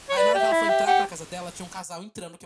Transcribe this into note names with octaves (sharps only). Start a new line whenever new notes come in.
C#5
B4 D5
G4
E5
E4
E5
G4
G4 F#5